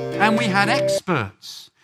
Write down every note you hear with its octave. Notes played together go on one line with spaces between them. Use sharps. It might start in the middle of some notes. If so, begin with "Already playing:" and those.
Already playing: C3 A#3 D5
E3 G3
C3 D5
E3 G3